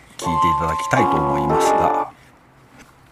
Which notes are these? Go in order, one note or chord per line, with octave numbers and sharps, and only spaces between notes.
C#5 A5 C6
F3 B3 C#4 C#5
G4 A4 D#5
D4 G#4 A4